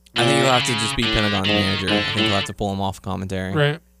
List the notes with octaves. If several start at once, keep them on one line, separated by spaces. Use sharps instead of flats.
A#2 D3
D3
C#3
A2 D3
G#2 D#3
G#2 D3
A2 D3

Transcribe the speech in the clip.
I think he'll have to just be Pentagon's manager. I think they'll have to pull him off commentary, Right.